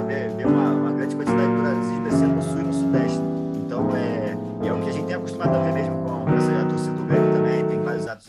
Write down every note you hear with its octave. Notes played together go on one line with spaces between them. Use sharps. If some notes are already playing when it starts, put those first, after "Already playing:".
Already playing: A2 F#3 A3 C#4
D3 G3 B3 D4
A#2 F#3 A#3
F#2 C#3 E3
E3 G3 B3
A2 F3 G#3 B3 D#4
G#2 F3 A3 C4
G2 E3 G3 C4 E4
D#3 F#3 B3
D#3 F#3 A3